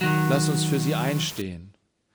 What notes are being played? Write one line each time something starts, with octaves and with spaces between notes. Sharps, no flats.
D#3 F#3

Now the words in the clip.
lass uns für sie einstehen.